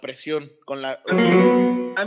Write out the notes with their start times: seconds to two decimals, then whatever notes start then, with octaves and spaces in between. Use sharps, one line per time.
1.11 F#3
1.18 A#3
1.25 F3
1.32 F#3
1.39 B3